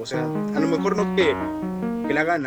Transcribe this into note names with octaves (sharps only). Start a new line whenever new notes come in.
D#3
G#3
C#4
F#3
F#3
F#2
D#4
F#3
A#3
D#4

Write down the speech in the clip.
O sea, a lo mejor no que, que le hagan